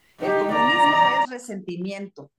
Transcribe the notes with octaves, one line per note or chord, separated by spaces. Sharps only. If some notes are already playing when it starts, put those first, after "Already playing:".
D#4 G4
D5 A#5